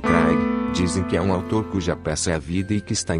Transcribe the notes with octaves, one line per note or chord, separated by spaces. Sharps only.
A3 B3 D6 B6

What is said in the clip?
Craig, dizem que é um autor cuja peça é a vida e que está em